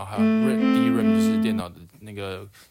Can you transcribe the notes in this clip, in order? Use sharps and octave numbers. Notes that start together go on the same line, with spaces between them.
A3
C4
A3